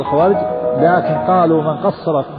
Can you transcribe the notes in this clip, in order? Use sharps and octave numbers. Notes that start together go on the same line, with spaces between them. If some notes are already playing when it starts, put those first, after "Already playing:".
C#4 G#5 B5
F#5 A#5
F3
D#5 F#5
C#4 B4
B4 D#5
A#3
C#5 F5
A#2 C#5 F5
D#5 F#5
A#2 F#5 A#5
C#4
F#3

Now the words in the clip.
الخوارج لكن قالوا من قصر